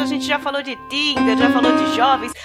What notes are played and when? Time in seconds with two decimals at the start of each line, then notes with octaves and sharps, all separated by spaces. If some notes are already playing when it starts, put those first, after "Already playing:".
Already playing: C4
1.16 C4
1.40 C#4
1.63 D#4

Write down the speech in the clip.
a gente já falou de Tinder, já falou de jovens.